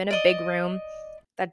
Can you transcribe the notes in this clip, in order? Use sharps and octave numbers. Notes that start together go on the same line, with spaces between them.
D5 D#5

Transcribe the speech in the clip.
in a big room. that